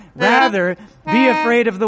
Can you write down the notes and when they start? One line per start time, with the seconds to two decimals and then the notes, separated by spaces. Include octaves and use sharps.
0.21 B3
0.30 A#3
0.40 E4
1.07 D#4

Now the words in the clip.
Rather, be afraid of the